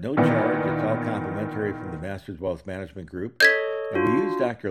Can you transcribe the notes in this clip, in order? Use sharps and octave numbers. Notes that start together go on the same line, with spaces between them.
A#2 D#3 E3 B3 D5
A4 C#5 D#5 G6 G#6 B6
D4 F4 F#4